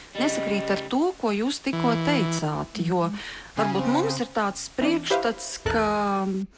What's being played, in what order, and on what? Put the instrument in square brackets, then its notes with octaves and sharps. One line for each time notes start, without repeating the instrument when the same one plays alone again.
[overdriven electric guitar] C#3 G3 [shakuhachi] D#5
[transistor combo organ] E3
[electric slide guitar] C#3 [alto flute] G#5
[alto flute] C4
[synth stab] E3 C4 D4
E4 G4 B4 C5 E5 F5
A#1 E2 A4 A#4 A5 F#6